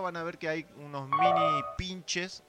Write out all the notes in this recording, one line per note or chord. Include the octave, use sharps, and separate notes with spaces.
C#6
F#5
D5
E5
D#6